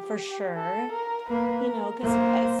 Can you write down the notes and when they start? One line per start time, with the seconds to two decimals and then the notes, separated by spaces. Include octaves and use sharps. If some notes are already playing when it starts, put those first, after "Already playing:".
Already playing: G4
0.55 A4
0.92 A#4
1.29 A#3 B4
1.66 A#4
2.03 A#3 C5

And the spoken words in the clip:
for sure. You know, because as